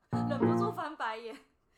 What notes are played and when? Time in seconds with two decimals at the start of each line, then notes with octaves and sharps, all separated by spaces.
0.13 A#1
0.40 A#2 F3 A#3